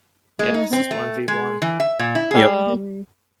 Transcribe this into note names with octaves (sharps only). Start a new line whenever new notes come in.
G#3
D#4
C4
A3
G#3
E3
E5
A#2
E4
G#4